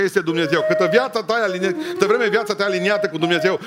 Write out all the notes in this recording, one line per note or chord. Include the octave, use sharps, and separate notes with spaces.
A#4
C#5
D#5
C#5
F4
D#4
F4
F#4
G#4
D#5
F5
D#5